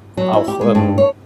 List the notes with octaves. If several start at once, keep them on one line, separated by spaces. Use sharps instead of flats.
F#3
E4
G4
G#3
G2
C#5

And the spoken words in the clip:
auch ähm,